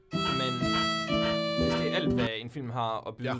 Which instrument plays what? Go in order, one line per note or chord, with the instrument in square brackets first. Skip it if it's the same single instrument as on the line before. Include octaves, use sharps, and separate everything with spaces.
[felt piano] E3 G3 E4 [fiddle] E5
[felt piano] E3 A3 E4 [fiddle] E5
[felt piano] E3 A3 E4 [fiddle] D5
[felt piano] E3 B3 G4 B4
B2 G3 B3 G4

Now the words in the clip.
Men hvis det er alt, hvad en film har at byde Ja.